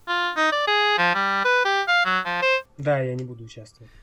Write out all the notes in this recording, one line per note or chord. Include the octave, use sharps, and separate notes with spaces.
F4
D#4
D5
G#4
F3
G3
B4
G4
F5
F#3
F3
C5